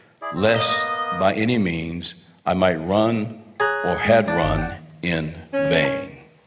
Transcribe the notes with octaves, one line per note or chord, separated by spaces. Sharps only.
E4 G#4 D5
C4
A#3 B3 D#5
G#4 C#5 A#5 F#6
G#3
D4
G1
F#5 G5
C#4